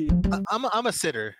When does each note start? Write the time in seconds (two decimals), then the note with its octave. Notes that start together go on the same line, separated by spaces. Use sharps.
0.09 F3
0.24 G3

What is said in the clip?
I, I'm a, I'm a sitter.